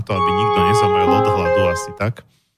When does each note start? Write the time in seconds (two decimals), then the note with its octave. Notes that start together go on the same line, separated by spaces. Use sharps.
0.15 G#4 C#6
1.07 C4
1.45 C5